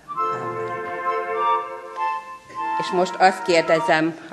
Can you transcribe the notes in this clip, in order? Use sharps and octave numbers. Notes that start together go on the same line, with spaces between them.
D6
F4 A4 C5 C6 E6
C6 E6
A#5 D6
A5 C6
E4 A#4 A5 C6
E6
A#5 D6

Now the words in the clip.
Amen. És most azt kérdezem